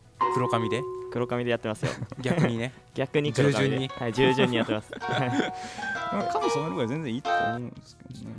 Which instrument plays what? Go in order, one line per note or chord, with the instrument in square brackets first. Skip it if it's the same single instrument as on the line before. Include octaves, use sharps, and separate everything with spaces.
[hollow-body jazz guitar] F#4 B4 A#5 C6
[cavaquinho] D5
D5
E5
F#4
C#5
A4
F#4 A#4 G5
G5 G#5
E4 E5 F5
F4
A#4 G#5 B5 D6
F4 A4 D#5 G5